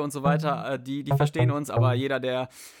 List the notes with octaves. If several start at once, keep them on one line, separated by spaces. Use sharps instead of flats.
E3
D#3
E3
C#3
D3
B2
A#2